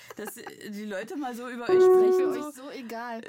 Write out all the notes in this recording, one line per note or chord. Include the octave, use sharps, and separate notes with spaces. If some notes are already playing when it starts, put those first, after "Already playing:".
F#4